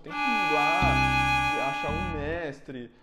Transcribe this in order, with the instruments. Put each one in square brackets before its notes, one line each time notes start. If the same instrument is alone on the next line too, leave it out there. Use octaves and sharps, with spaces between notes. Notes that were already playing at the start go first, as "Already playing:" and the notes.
[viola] D4 G#5
[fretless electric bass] C2
D#1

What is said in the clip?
tem que ir lá, achar um mestre,